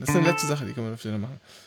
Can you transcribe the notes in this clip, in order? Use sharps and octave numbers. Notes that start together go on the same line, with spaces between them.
D3
A4